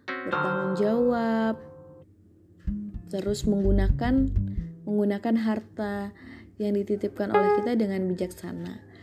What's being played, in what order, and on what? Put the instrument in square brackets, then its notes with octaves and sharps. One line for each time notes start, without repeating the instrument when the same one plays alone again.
[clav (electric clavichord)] C4 C#4 F#4
[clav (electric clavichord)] D3 D#3 F#3 [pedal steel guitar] C5 F6
[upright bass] G#3
F3
C#3
E3
G1
C#3
G#1
G1
G2
E3
[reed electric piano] G#4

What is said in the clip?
bertanggung jawab, terus menggunakan menggunakan harta yang dititipkan oleh kita dengan bijaksana.